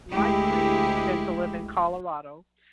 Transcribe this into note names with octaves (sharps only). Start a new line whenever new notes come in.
D2 G#3 E4 G4